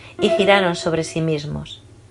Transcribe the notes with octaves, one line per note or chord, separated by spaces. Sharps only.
F4
E5
F#4